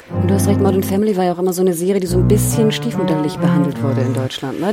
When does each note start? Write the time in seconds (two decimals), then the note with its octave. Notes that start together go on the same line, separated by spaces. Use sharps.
0.11 G2 D#3 F3 G#3 C4
2.09 B1
2.52 D3
2.95 F#3
3.40 F3
3.74 A#2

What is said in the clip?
Und du hast recht, Modern Family war ja auch immer so eine Serie, die so ein bisschen stiefmütterlich behandelt wurde in Deutschland, ne?